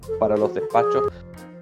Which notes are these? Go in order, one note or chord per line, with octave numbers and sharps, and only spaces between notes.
A4
G#4
F#4
A4
G#4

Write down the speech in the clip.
para los despachos